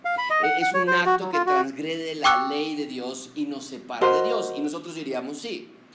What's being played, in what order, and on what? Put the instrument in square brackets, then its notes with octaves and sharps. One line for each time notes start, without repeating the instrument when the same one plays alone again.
[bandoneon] F5
B5
D#5
F#5
F#5
C#5
C5
F#4
F#3
F4
F#4
[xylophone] G5 C#6 D6 E6 F#6 C#7
[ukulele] F#4 A#4 C5 D#5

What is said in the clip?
E, es un acto que transgrede la ley de Dios y nos separa de Dios. Y nosotros diríamos sí.